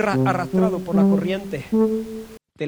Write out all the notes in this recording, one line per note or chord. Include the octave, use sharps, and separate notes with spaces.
C3
F#3
G3
A3